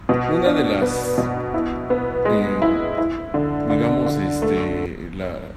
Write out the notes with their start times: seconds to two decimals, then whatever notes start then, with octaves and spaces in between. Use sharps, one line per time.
0.09 B2
0.46 D4
0.82 B3
1.18 B2
1.54 E4
1.90 B3
2.25 G#3
2.62 E4
2.98 E4
3.34 D3
3.70 D3
4.06 D3
4.42 A3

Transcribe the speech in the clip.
una de las, eh, digamos, este, la,